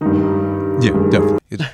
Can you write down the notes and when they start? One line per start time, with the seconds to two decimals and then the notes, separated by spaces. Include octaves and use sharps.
0.01 G2 D#3 D#4
0.94 G2 D#3 G#4
1.17 G#4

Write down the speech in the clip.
yeah definitely